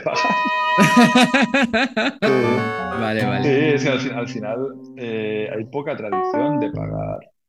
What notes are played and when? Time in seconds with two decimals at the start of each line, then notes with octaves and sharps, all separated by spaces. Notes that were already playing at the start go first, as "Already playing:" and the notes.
0.13 D#5 B5
2.23 G#3 F#4 G#4 A4 G6
2.43 A2 A#3 C#4 D4 D6
2.57 C#5 F#5
2.78 E2 F#3 F5 G#5
2.91 C3 C#6 D#6
3.19 C3 B3
6.12 F#4
6.34 D4
6.73 G#1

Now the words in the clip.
pagar. Sí, Vale, sí, vale. es que al fin- al final eh, hay poca tradición de pagar,